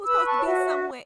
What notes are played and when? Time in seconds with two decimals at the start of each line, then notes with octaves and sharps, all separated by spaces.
0.05 B4 B5 E6
0.26 A5 C#6
0.37 C#5
0.45 F#4 E5
0.57 C#5
0.64 E5